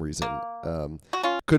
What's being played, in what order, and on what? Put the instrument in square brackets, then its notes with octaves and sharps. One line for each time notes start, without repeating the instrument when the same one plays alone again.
[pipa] A#3
F#4
C#4 F4